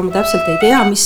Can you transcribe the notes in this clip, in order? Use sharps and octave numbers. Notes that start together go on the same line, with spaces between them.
E5
F#5